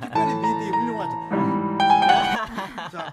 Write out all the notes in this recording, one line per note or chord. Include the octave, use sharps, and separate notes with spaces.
A2 E3 A3 A5
A#5
A#5
G#2 E3 G3
G5
G#5
G5
F#5